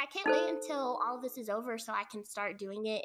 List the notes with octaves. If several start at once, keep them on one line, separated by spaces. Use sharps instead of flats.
D#4 A4 C5